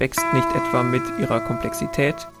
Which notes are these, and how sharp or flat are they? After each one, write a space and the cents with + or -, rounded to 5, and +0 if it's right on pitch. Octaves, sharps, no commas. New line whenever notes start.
E4 +25